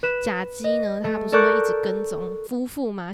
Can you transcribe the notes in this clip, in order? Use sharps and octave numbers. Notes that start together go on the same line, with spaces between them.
B4 E7
D#5
A3
A4 A#4 D5 C#6 F#6 G6